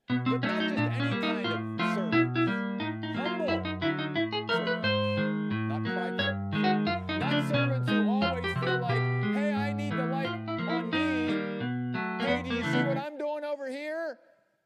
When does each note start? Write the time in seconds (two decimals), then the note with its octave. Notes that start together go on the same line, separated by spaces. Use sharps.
0.10 B2 B3
0.26 C4
0.43 F#3 A3 C#4
0.60 D#4
0.77 A#2 D4
1.00 C#4
1.11 G3 A#3
1.23 D#4
1.44 A2 F4
1.79 F3 A3 F4
2.12 B2 E4
2.36 E4
2.47 G3 A#3
2.80 A2 D#4
3.03 D#4
3.14 F#3 A#3
3.26 F4
3.48 F#2 E4
3.65 D#4
3.82 D3 F#3 E4
3.99 D#4
4.16 A2 E4
4.33 G#4
4.49 F3 A3 A#4
4.67 B4
4.83 G#2 C5
5.17 D#3 G#3
5.51 A2
5.85 F#3 A#3
6.19 G2 C#5
6.53 D#3 G#3
6.64 F#4
6.87 F#2 F4
7.09 D#4
7.20 C#3 F3 A3
7.31 D4
7.53 B2 C#4
7.88 G#3 D#4
8.21 F2 F4
8.44 G4
8.56 C3 F3
8.63 G4
8.67 F#4
8.89 B2 G4
9.23 G#3
9.56 G#2
9.91 E3 A3
10.25 A2 F4
10.48 E4
10.58 F3 A#3
10.70 E4
10.92 F#2 D#4
11.27 D#3 G3 A#3
11.60 B2
11.94 F#3 A3
12.20 A#3
12.27 F2 B3
12.50 A#3
12.61 C#3 E3 A3
12.73 B3